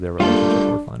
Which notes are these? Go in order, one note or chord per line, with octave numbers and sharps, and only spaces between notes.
G3 A3 A#3 D4 F4 A4 G6